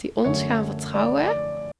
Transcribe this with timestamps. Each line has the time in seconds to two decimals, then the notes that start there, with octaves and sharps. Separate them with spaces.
0.24 F#2 D3 A3 C#5
0.94 D5
1.28 D5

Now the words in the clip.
die ons gaan vertrouwen,